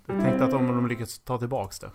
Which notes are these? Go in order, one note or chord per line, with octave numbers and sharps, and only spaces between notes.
G3
E4
C4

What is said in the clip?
jag tänkte att om de lyckas ta tillbaks det.